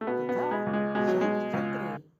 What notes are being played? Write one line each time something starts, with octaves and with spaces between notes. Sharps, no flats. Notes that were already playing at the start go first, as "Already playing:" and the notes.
A3
B2 B3
B3
B2
G#3
C#2
G#3
B2 G#3
F#3
B2 G#3
C#2